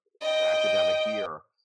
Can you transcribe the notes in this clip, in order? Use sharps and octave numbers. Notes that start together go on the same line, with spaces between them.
D#5 G5